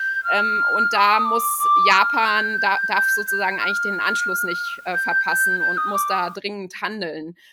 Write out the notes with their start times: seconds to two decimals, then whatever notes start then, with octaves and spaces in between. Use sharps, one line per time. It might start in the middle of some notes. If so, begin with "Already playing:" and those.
Already playing: G6
0.24 F6
0.91 F6
0.95 D#6
1.25 D6
1.59 D6
1.92 F6
2.25 G6
2.93 G6
3.26 G6
3.60 F6
4.94 G6
5.27 G6
5.60 G6
5.77 D#6
5.94 D6
6.10 D#6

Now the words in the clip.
Ähm, und da muss Japan, da, darf sozusagen eigentlich den Anschluss nicht äh, verpassen und muss da dringend handeln.